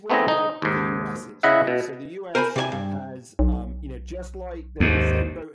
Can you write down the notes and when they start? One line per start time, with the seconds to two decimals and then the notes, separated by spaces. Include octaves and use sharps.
0.10 A3 B3 C4 D#4 G#4 D#5
0.28 D#4
0.62 D#2 G#2
1.43 C#3 E4 D#5 E5 F#5
1.67 B2
2.35 A#4 C5 G#5 A#5 B5
2.56 C3 D5 G#5
2.72 G2
3.39 B1
4.80 D#2 G#2